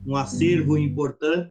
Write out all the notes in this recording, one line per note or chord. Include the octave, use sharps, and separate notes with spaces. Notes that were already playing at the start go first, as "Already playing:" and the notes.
Already playing: G1 G2 G3
G2 D3 G3 B3